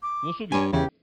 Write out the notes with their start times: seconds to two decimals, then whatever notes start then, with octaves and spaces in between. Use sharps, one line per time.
0.02 D6
0.52 G2 C#5 G#5
0.73 E2 C#3 E3 G4